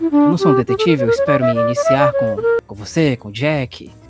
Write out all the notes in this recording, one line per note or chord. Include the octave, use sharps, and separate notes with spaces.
E4
D4
G4
G4
A4
A#4
C#5
A#4
C#5
D5
E5
D5
D5
E5
D5
C#5
A4
A#4